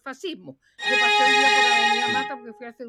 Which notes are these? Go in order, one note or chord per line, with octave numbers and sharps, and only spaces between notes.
G#4 G#5 A#6